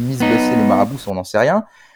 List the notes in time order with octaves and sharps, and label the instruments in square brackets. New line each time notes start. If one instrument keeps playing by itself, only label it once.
[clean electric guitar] B3 D#4